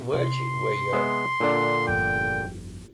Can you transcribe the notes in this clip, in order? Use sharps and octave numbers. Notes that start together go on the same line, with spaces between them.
C3 C6
G#3 B3 E5
A#2 D3 D4
G1 F2 G5